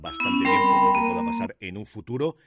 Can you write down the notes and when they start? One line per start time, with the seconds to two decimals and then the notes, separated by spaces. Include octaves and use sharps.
0.06 E4
0.20 B3 C#4
0.45 G3 C4 A#4 G5 B5
0.95 A#3